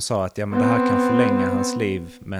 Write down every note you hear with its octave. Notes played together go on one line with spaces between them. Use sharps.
B3 C4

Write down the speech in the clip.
sa att ja, men det här kan förlänga hans liv med